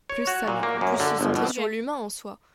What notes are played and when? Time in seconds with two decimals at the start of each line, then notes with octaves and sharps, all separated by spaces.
0.10 C#5
0.27 F#4
0.48 A#2
0.63 A#3
0.81 F#2
1.00 D3
1.21 G1
1.35 B2